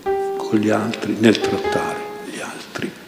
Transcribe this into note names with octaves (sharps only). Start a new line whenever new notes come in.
G4
G4
G#4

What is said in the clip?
con gli altri, nel trattare gli altri,